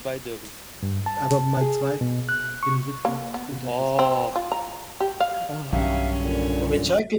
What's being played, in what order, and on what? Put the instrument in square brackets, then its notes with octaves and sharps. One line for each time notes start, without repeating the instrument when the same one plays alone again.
[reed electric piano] G2
A5
G#4
B2
F#6
C#6
[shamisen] A#3
B3
C4
F4
A#5
G4
F5
[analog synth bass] B1 [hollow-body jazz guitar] G2 D#3 F#3 [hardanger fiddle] C#4 [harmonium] E5 F5
[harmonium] A#2 D3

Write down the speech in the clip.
zwei Derbys. Aber mal zwei. Hin- und Rückspiel. Vier Derbys. Och. Oh, ich Und wenn Schalke